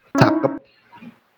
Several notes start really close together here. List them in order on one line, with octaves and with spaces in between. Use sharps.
C#4 E4 D#4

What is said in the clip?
cakep